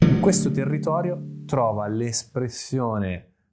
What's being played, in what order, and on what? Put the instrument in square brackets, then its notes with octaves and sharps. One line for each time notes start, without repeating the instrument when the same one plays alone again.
[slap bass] D3 F#3 G3 A3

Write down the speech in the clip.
In questo territorio trova l'espressione